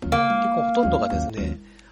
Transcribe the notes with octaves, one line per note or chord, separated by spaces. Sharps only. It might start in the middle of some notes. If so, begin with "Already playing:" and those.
A#3